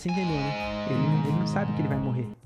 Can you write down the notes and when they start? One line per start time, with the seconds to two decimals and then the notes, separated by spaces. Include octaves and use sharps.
0.09 G#2 G#5
0.93 B2 D#3 G#3
2.03 G#3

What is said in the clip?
você entendeu, né? Ele não, ele não sabe que ele vai morrer.